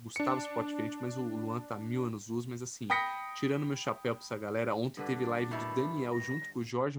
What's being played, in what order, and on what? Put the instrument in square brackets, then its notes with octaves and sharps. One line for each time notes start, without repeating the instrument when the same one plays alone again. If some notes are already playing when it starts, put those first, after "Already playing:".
[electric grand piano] D4 C#7
[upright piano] G5 B5 D#6 A#6 B6 C#7
[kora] G2 D3 B4 [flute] D4
[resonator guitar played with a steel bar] B2 D#3 E4
[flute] A#6